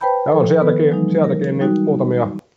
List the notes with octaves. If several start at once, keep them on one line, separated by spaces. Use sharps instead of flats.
B4 C5 G5 A5 B5 G6
F3 A4
D#3 B3 A4 B4
E3 F#3 G#3 D#4
A#4
G3 D#4 F#4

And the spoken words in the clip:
Ja on sieltäkin, sieltäkin niin muutamia